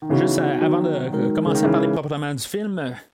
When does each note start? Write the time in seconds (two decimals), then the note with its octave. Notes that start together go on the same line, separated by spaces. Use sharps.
0.02 D#3
0.09 C#3 E3 B3 D#4 F#4
0.61 D#3 F#3
1.13 G#3 D#4 A#4
1.46 C#3
1.55 D#3
1.64 C#3 E3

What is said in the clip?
Juste avant de commencer à parler proprement du film,